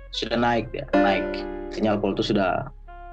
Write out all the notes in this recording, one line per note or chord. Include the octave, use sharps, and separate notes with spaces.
G3 D4 F4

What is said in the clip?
sudah naik ya naik. Sinyal alkohol itu sudah